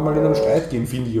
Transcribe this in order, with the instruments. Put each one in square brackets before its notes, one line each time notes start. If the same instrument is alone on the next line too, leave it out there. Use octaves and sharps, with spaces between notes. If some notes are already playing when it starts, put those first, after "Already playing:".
Already playing: [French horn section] G2 D3 F#3 A3
A4 C#5